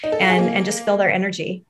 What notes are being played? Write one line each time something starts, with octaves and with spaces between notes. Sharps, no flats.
D#4
A4
F4
G#4
A#3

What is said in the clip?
And and just feel their energy.